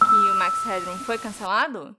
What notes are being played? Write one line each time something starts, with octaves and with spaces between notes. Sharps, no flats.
E6